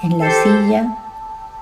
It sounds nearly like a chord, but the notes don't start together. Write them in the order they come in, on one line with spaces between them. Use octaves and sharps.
A4 C5 G4